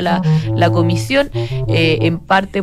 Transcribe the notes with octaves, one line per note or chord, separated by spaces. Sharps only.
F#3
D#3
A2
A#2
C3
A2
A#2
A2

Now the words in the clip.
la, la comisión, eh, en parte